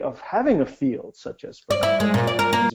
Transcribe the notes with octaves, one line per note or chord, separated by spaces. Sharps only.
D5
E4
G#3
A#2
D5
A#4
A#3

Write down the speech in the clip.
of having a field, such as, for example, Chinese